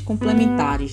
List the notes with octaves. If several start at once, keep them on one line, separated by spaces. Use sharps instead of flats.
B3